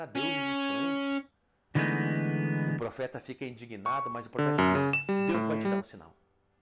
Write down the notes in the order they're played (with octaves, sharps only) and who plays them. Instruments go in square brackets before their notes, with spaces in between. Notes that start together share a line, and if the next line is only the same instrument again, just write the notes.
[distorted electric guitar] C#4
[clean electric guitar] D3 E3 G#3 A3 B3 D#4
[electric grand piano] C#6
D3
F#2
C#3
E7
G3
A2
G3